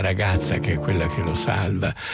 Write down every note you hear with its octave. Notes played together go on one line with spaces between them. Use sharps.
C#5
D2 D3 F3 A3 A#4
D5
A#5
C#6
A#5
A2 F3 A3 A5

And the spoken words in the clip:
ragazza che è quella che lo salva,